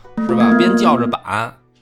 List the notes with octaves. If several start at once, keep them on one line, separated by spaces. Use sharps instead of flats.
A3
F4
A#3
B3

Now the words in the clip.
是吧？边叫着板，